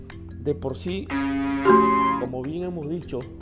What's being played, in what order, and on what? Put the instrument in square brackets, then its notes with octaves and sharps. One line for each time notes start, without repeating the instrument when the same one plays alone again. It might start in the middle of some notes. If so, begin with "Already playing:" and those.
[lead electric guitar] C#3
[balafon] A3 F#4 G4 [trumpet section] C6